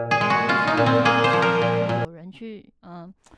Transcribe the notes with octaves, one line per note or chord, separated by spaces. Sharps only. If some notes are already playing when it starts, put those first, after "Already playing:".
Already playing: A#2
G#4
G#3
F#4
G#3 F4
D#4
A#2
C4
A#3 G#4
C5
F3
A#4
A#2
A#2